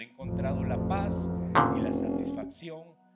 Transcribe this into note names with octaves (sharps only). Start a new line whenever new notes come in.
A1 F2 F3
F1 A#2 D3 D#3 C#4